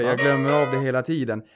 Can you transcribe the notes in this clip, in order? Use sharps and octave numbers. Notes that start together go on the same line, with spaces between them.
A#4 C#5 D5 E5
B4 D#5 F5 B5